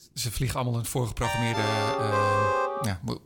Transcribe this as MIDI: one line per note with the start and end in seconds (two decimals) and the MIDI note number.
1.23 1.53 74
1.23 1.53 79
1.23 1.53 82
1.53 2.83 61
1.53 2.83 67
1.53 2.83 68
1.53 1.96 77
1.53 1.96 81
2.11 2.74 59
2.11 2.65 72